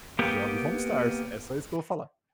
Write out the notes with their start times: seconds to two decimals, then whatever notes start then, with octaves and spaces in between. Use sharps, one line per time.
0.19 A#3 B3 G4